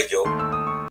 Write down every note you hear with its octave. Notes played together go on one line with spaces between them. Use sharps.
D#2 D#3 A3 C6
E6
D#6
C#6